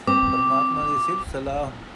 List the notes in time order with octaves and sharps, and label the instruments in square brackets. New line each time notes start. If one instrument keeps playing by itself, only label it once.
[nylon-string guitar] C4 [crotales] D6